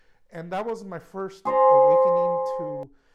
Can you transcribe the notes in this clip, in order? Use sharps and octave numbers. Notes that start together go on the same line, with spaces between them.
G#4 C5 D5 A#5